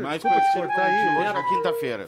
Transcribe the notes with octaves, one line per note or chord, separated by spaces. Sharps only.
G5
G#5
B5
A#4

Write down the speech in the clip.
Mais Desculpa te cortar aí. de hoje, na quinta-feira.